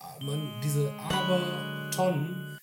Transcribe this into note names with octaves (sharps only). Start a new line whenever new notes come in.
G#3 G7
D3 F#3 C#5 B5 F#6 F#7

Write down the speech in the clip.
man diese Abertonnen,